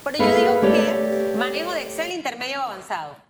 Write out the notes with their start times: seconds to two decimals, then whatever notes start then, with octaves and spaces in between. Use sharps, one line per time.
0.19 A#3 G#4 A4 B4 E5 F5
0.62 A3 G4 C#5 D5